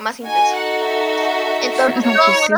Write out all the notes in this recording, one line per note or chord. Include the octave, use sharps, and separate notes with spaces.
D#4 F#4 A4 G#5
F#5
E5
C#5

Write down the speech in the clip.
más intenso. Entonces no, todo el pues mundo